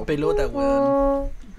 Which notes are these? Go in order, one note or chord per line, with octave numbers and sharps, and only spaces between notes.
G#4
C#4